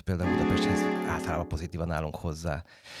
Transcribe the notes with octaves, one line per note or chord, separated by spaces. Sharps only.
F#3 A3 C4 D4 F#4 G#4